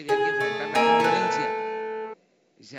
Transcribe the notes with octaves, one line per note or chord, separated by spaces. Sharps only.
G#4
A3
A#3 E5 G#5
A3 B4